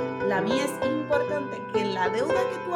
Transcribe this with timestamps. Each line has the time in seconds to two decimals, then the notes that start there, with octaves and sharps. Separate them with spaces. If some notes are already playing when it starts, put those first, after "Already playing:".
Already playing: C3 G3 A4 B4
0.20 B4
0.36 E3 G3
0.51 C5
0.82 B2 C5
1.12 B4
1.28 G3
1.74 B2 A4
2.05 A4
2.20 G3
2.30 C5
2.35 B4